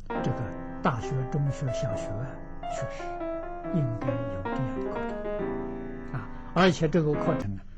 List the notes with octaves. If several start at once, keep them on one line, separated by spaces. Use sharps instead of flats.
A#3
F2 C3 E3 C4
G4
C#5
E5
F2 C#3 E3 E5
F5
E5
C#5
F4
E4
F4
G2 E3 E4
C4
C#4
A#3
C4
G3
G#3
A#3
G#3
G#3
E2 C#3 E3 G3
E2 C#3 E3 G#3
C4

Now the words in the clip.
这个大学、中学、小学啊，确实应该有这样的课程啊，而且这个课程呢，